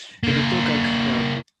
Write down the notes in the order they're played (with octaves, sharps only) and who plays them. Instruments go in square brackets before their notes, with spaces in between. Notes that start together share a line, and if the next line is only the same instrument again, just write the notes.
[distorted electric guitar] A#3 E4